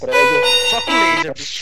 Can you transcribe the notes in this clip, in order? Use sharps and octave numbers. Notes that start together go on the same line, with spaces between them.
B4
A#5
E4